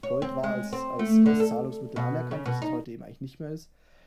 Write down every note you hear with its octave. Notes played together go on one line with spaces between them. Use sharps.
C#5
C4
G#3
C4
A3
D3
A4
B2
C#3
B2
D#4